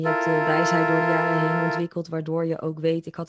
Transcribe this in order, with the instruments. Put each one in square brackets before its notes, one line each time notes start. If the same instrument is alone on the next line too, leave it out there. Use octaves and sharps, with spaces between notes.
[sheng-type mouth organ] E4 F4 A4 A#4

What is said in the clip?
je hebt de wijsheid door de jaren heen ontwikkeld, waardoor je ook weet, ik had